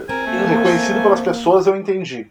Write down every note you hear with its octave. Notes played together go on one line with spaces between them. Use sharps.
C4 A#4 G#5
A3 A#3